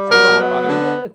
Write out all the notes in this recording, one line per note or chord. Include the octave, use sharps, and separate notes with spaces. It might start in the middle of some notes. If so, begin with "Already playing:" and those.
Already playing: G3
F#3 A#4
B3
D3